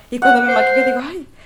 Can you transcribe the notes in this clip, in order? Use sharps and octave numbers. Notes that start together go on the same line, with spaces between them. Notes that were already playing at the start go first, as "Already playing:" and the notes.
F#5
C5